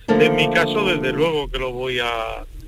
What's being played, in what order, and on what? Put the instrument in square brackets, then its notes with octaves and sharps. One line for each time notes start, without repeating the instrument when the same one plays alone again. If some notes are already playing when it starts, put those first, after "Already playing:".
[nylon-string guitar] D3 F3 A3 A#3 D4